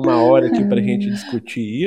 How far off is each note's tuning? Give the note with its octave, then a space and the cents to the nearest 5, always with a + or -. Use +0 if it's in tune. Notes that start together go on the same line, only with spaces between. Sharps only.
E4 +10
G#3 -45